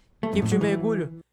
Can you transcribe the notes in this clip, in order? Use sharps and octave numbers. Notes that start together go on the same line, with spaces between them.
A3
F#2
A2
F#3
E3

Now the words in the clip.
equipe de mergulho,